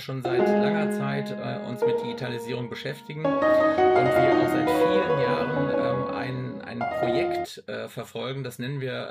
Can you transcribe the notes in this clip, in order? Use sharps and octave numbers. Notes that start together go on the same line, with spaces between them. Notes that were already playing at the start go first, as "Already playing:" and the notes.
F4
F#4
G#3 G#4
A#3 A#4
C#4 C#5
D#4 D#5
D#4 D#5
F#4 F#5
F5
D#5
F4 F5
D#4 D#5
B4
C#5
B4
C#5
B4
C#5
B4
C#5
B3 B4
B3 B4
C#4 C#5
C#4 C#5
F5
D#5
F4 F5